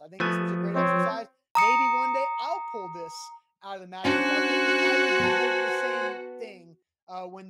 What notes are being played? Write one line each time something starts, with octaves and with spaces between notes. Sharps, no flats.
F3 A3 B3 G#5
C4 C#5
A#5 D#6 C#7
C#4 D4 F#4 C5 F#5 G#5
B3 A5